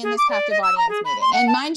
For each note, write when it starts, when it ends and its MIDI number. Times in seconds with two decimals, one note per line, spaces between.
0.03 0.12 68
0.17 0.26 86
0.29 0.47 74
0.50 0.58 75
0.62 0.77 88
0.77 0.87 82
0.88 0.99 68
1.04 1.20 83
1.20 1.30 84
1.32 1.44 78
1.47 1.56 81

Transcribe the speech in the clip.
in this captive audience meeting. And mind